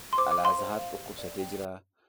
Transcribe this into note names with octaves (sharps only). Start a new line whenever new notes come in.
C6
C5 D6
D6
F5
C6
C5
F5
G4
D5
G5